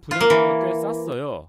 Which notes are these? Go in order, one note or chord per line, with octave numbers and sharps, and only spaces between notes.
F4
A#3
E3